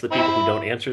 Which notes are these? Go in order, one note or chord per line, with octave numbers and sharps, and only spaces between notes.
C4 E4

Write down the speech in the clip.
the people who don't answer